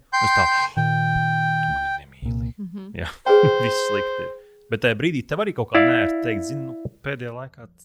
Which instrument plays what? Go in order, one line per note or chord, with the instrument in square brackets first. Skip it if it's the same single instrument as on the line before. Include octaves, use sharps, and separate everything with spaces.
[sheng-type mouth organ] G5 C6 G6
[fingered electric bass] A#2 D#3 [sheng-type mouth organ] G5
[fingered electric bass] C2 A#2
[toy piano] G#4 B4 G5 [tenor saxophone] C5
[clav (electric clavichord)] E4 D5 F5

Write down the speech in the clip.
Un es tā, oh, tu mani nemīli. Mm -hmm. Jā, viss slikti ir. Bet tajā brīdī tev arī kaut kā nērti teikt, zini, nu, pēdējā laikā